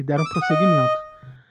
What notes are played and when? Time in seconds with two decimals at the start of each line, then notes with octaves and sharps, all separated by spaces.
0.17 D6
0.26 E6
0.34 D#6
0.42 F#5
0.50 D#5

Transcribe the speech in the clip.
e deram prosseguimento.